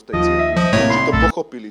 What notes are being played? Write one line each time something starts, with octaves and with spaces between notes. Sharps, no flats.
D#2 F3 D#5
E5
F3 D#5
F#2 A2 C3 D#3 A3 A#3 C#5
C2 B5 C6 B6
A#1 A2 A4